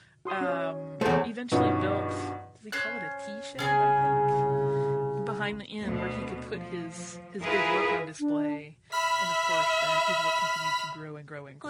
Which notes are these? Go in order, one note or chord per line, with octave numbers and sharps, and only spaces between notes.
F#4 C6 D#6
C#4
E2 A3 C5 C#5
G2 B2 D#3 F3 B3 C#4
C#4 C5 F#6
C2 C#3 C#4 G#4 G#5
D2 B2
F3
E4 F4 G#4 A#4 B4
D4
E5 B5 F6 B6